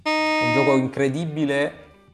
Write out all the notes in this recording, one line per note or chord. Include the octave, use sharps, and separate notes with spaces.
D#4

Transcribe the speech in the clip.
un gioco incredibile